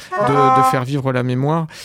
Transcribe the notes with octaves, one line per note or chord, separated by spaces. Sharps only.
F#4
G#3
B3
A4
C4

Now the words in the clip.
de, faire vivre la mémoire.